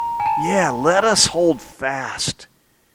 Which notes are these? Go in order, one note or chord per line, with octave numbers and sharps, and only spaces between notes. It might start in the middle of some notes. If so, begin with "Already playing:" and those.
Already playing: A#5
G#5
A5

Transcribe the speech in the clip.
Yeah, let us hold fast